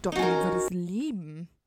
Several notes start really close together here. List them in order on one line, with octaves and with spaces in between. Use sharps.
D#4 F#4 C#4 A#4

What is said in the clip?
Dobby würde es lieben.